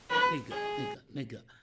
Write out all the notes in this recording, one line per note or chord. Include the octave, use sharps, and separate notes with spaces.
B4
G#4